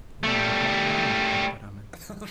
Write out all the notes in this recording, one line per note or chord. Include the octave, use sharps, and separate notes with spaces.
G3 A3